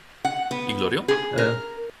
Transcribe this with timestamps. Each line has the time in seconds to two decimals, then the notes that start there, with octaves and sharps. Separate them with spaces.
0.25 F#5
0.51 B3
1.08 G#4
1.38 A#4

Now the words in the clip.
I Glorią? e,